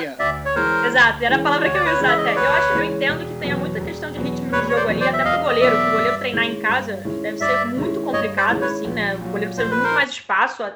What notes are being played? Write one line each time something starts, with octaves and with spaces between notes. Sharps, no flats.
D2 D5 E5
C#5
C#3 E3 G#3 C#4 A#4 C5
D2
C#3 E3 G#3 C#4
D2 C#5
D5
B4 C#5
C#3 E3 G#3 C#4
E5
D#5
D5
D2 B4 C#5
C#3 E3 G#3 C#4
E1
E2 B2 F#3 B3
E1
E2 B2 F#3 B3
E1 B4 C#5
C#5
C5 D5
E2 B2 F#3 B3
C5 D5
E5
E1 D#5 F5
D#5
E2 B2 F#3 B3 D5 E5
G2
D#3 G#3 C#4 E4
G2
D#3 G#3 C#4 E4
G2 D5 E5
D#3 G#3 C#4 E4
G2 C#5 D#5
C5 D5
D#3 G#3 C#4 E4
B4 C#5
A#1
A#2 F#3
A#1 C5
B4
A#4 C5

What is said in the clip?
Redonda. Exato, era a palavra que eu ia usar até. Eu acho, eu entendo que tenha muita questão de ritmo de jogo ali, até para o goleiro, que o goleiro treinar em casa deve ser muito complicado, assim, né? O goleiro precisa de muito mais espaço.